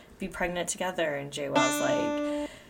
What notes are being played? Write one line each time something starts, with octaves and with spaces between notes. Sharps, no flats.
D4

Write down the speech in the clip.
be pregnant together. And JWoww's like